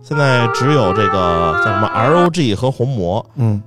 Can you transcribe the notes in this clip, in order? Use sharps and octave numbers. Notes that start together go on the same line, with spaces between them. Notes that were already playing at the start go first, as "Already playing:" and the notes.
A#4
A#4
G4
A4
G4
G4
A4
G4
F4
E4
C4
D4